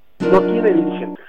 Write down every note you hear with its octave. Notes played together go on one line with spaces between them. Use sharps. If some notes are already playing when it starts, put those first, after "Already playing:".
F#3 D4 D#4 F4 A#4 D5